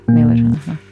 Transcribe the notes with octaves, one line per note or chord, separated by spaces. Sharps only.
A#2 A#3